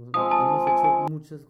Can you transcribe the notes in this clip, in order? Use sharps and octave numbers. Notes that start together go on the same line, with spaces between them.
F3 G#3 C4 D#6
A5
G#5
G#5